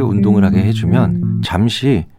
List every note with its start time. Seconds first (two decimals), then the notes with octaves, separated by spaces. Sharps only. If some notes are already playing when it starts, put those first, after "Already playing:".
Already playing: A#2
0.18 G3
0.53 A2
0.88 F3
1.23 A2